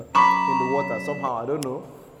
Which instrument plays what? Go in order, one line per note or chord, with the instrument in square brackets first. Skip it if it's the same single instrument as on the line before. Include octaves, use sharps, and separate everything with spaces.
[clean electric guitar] F#2 [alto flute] A#5 [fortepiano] B5 C#6 D6 [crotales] B6 E7